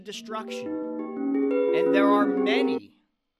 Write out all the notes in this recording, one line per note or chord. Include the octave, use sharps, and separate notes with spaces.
A#3
G4
B4
D#4
A#3
G4
C#4
G#4
B4
F4
C#4
G#4
C4
G4
A#4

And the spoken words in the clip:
destruction. And there are many